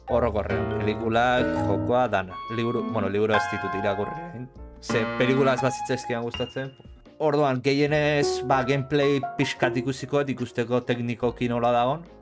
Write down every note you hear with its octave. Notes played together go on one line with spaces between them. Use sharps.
D#2 C5 G5
A2 A#3 G4
G#4
E2 D#4 A4 F#6
G#2 G#5
C#6
A3 B3
F5 G#5 C6 G6
A#2
G#5
F7
F#4
E5
C#6
F5
A#5
F4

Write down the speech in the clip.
Orokorrean, pelikulak, jokoa, dana. Liburu, bueno, liburu ez ditut irakurrean. Ze pelikula ez bazitzezkian gustatzen. Orduan, gehienez, ba, gameplay pixkat ikusiko, ikusteko teknikoki nola dagon.